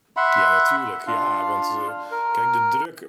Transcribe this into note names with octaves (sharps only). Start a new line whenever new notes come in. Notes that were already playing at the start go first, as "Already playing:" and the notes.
E5 F#5 B5 C6
D4 F4 F5
A#4